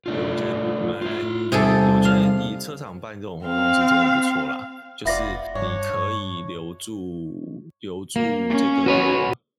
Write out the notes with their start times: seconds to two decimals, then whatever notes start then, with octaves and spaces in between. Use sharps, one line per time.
0.06 A3 D4 F4
1.02 F4 E5
1.52 C3 G3 D#4 G#4 A4
2.05 F5
3.44 C4 F5
5.05 F1 B3 F4 D5 E5 A#6
5.55 G2 D4 C#5
5.90 G2
8.16 A#3
8.50 C#4
8.86 F#4 B4 C#5